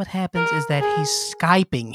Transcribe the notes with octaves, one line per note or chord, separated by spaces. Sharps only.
A#4
G#4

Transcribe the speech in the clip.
it happens is that he's skyping